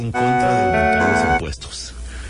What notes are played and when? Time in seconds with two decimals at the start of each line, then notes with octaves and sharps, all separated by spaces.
0.14 B2 F#5
0.43 F#3
0.71 A3
1.00 E2